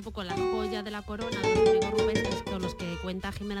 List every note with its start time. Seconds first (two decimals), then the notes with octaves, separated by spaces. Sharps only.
0.30 G4
0.37 F#4
1.21 B4
1.32 A#4
1.43 A4
1.55 G#4
1.66 G4
1.82 A4
1.98 A#4
2.15 A#4
2.24 B4
2.31 A#4
2.47 B4
2.63 B4
2.80 A#4